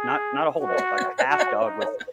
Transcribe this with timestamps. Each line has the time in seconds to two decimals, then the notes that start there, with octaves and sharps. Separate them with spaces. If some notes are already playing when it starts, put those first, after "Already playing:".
Already playing: G#4
0.60 F#4
1.30 F#4
1.64 D#4